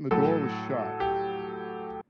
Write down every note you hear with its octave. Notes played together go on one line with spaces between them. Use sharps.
A2 F#3 A4
G4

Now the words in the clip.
and the door was shut.